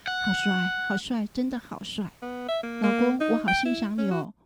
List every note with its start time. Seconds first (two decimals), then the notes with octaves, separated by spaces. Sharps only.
0.08 F#5
2.22 B3
2.48 E5
2.63 A#3
2.84 A#3
3.20 D#4
3.48 G5
3.65 E4
3.98 C#4
4.11 F#4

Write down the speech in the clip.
好帅，好帅，真的好帅！老公，我好欣赏你哦。